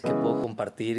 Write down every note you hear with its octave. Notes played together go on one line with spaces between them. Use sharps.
C#3 E3 G#3 B3 D#5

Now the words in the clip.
que puedo compartir